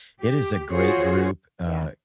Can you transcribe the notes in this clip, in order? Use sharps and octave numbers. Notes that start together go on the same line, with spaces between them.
G4
F4 F#4 G#4 C5 C#5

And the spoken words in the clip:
It is a great group, uh, yeah.